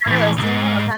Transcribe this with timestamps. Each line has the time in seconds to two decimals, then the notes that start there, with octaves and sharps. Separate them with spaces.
0.07 A2 E3
0.37 C2 G#2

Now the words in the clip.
cosas así, o sea,